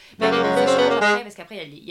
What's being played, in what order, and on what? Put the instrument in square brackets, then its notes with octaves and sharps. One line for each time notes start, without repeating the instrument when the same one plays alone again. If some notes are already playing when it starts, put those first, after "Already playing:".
[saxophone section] F#2 C#3 F#3 A3
A#3
G#3
B3
C4
B3
A#3
G#3